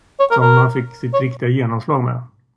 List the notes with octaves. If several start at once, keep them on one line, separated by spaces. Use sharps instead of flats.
C#5
A#4
A#4
C#5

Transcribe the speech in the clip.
som han fick sitt riktiga genomslag med.